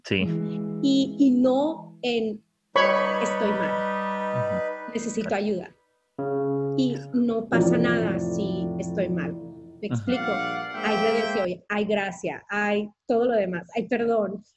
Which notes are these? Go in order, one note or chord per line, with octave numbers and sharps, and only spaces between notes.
E3 G#3
G3 D#4 B4 C#5 B5 C#6
C#3
F1 A2 E3 F3 D5
A#1 G2 D5 F5 F#5
G#3 A#3 C5 E5 G5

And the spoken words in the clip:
Sí. Y, no en estoy mal, necesito ayuda. Y no pasa nada si estoy mal. ¿Me explico? Hay redención, hay gracia, hay todo lo demás, hay perdón.